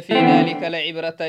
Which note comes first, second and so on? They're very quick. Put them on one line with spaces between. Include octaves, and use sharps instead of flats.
A3 C4 E3 B3 D3